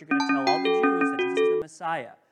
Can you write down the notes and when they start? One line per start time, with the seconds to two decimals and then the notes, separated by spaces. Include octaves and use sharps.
0.11 C#4
0.20 A5
0.29 C#4
0.47 F#4 G5
0.65 A4
0.83 C#4
1.01 C#4
1.19 F#4
1.37 A4